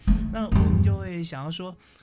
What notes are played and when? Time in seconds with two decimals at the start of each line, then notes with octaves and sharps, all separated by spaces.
0.07 A3
0.52 E2 G2